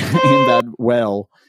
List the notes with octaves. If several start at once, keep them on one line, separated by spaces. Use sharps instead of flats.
C5